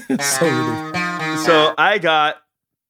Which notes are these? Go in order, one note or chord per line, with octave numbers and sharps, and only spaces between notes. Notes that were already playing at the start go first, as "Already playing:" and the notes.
C#3
C3
D#3
F3
D#3
A#2